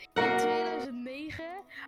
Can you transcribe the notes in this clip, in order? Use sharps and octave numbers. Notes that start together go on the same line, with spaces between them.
A#3 F#4 A#4 F#5